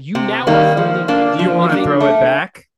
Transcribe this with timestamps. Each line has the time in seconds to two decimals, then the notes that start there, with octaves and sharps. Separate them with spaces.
0.15 C3
0.47 D#3 G3 A#3
0.77 F3
1.08 A#3 D4
1.39 F3
1.69 A#3 D4
2.00 A3